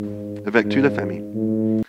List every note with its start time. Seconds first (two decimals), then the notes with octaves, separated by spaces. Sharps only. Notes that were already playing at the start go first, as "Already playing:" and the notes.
Already playing: G#2
0.64 G#2
1.34 A2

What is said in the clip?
avec toute la famille?